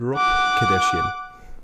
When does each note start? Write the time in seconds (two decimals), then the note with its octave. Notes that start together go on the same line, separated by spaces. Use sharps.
0.15 F#5 D6